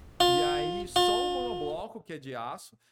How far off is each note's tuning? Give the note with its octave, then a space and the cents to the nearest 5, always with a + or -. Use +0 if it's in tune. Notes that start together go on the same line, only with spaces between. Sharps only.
F4 +20
F4 +35